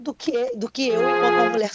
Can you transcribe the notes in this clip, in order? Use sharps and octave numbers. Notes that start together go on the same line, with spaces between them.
F3 G#4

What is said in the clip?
do que, do que eu, enquanto uma mulher